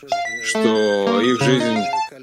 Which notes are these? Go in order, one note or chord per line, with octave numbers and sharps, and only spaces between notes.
F5
B6
B6
A3
G6
A#3
D#6
C#3
D#4
F5
A5